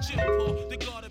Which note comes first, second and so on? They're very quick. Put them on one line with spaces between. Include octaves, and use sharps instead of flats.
E5 C5 F#4 G#4